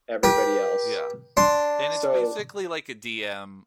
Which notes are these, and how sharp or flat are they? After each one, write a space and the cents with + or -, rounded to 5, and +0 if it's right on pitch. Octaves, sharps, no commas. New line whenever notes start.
G4 +0 B4 -45
D4 +0 C6 +0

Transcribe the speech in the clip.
everybody else. Yeah. And it's So- basically like a DM.